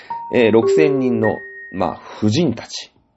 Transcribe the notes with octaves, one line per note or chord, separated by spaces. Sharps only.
A#5
G4
A#6